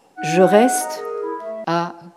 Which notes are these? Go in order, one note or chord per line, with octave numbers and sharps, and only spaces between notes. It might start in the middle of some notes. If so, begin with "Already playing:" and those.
D#4 F#5
D#5 A#5
G#4 A#4
E4
A3 E5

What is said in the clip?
je reste à